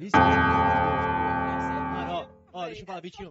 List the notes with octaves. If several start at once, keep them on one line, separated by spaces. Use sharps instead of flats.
D#1 F2